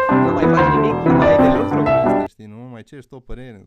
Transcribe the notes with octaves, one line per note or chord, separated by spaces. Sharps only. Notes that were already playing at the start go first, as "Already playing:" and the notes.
Already playing: C5
C3 G3 D4
G2
E3 B3
D2 C5
D3 A3
E1
D2 C3 E3
F2 D5
C3 F3 C4
G2
D3 A3
C2 E5
B2 G3 D4